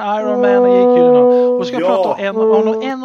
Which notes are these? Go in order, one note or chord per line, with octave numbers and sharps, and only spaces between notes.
B3
A3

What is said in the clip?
Iron Man och Jake Gyllenhaal. Och så ska jag Ja. prata om en, om en